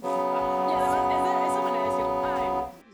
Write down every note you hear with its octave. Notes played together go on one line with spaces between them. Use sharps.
C#3 F#3 B3